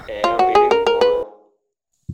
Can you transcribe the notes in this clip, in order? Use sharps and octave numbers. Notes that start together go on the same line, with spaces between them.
F4
F#4
G#4
A#4
A#4
B4